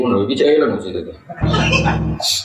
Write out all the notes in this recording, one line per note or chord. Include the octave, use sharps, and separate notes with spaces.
C#2 A2 D#3 F3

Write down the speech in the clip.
ngono, iki cek eling mesti itu.